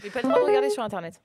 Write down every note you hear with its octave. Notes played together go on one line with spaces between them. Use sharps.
C4
E5
B4
F#4
G#4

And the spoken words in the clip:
Mais pas le droit de regarder sur Internet.